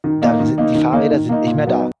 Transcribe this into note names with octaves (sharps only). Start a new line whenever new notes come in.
D#3
A#3 D#4
D#3
A#3 D#4
D#3
A#3 D#4
D#3
A#3 D#4
A#2
F#3 B3 D#4